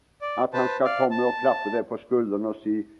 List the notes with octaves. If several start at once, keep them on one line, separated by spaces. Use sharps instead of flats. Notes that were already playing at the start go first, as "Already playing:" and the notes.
D5
B4 C5 A5
D5 F5
A5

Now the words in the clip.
at han skal komme og klappe deg på skulderen og si